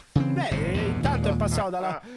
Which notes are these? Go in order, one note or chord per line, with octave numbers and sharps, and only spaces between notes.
C#3 E3 C4
G1 A2 C3
A#1 E2 G2 B2
D#2 A#2 G#3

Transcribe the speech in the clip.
Beh, eh, intanto è passato dalla,